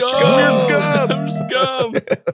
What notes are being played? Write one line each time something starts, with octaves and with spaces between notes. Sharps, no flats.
D#3 G3 A#3 D5
D#5
D5
E5
E5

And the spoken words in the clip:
scum. We're scum. We're scum.